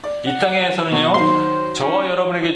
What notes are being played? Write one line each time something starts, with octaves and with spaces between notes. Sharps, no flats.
D5
F#5
B2 F#4
D#3 F#3 C5 C6
C#4